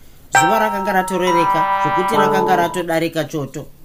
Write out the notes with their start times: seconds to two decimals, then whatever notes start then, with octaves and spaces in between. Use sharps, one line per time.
0.35 G5 A#5 E6
1.27 G3 B5
2.13 D3 G#3 A4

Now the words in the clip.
Zuva rakanga ratorereka zvokuti rakanga ratodarika choto.